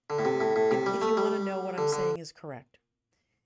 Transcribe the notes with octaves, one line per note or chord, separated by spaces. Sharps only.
D3
A2
C3
A2
A2
C3
G3
A3
G3
D3
D3